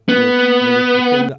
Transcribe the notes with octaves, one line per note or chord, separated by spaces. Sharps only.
B3